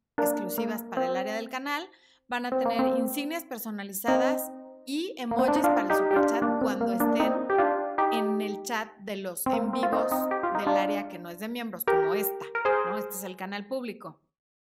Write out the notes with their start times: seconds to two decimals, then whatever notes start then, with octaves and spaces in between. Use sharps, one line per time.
0.18 A#3 D4
0.58 A#3
0.97 C4
2.52 C4
2.65 A#3
2.79 C4
4.08 C4 D#4
5.31 A#3
5.39 C4
5.48 D4
5.56 D#4
5.64 D4 F4
5.90 D#4 G4
6.11 G4
6.16 D4 F4
6.42 A#3 D4
6.61 C4
6.81 A#3
7.00 A#3 D4
7.20 C4 D#4
7.50 G4
7.58 D4 F4
7.98 D#4 G4
9.46 C4
9.53 A#3
9.73 C4
9.83 F4
9.93 C4 D#4
10.11 C4 D#4
10.31 G4
10.43 F4
10.55 D#4
10.67 D4 F4
11.87 G4 A#4
12.55 A#4
12.65 G#4 C5